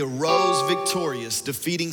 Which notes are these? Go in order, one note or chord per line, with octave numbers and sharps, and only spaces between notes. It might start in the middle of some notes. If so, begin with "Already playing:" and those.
G4 C#5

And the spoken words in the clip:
arose victorious, defeating